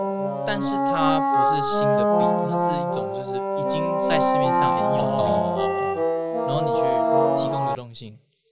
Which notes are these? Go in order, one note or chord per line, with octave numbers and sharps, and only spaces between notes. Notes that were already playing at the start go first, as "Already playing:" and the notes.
Already playing: G3
C#3
C#4
C#4
G#4
G#3
F3
F3
G3
G3
C4
C4
F3
G#3
F3
G4
E3
A#3
E3
C#3
C#4